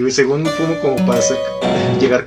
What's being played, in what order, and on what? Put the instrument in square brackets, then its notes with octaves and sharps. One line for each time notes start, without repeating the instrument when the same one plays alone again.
[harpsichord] D4 D5
[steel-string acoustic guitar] F#3
[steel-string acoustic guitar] B4 C#5 [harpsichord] D#5
[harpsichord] C#2 F#2 B2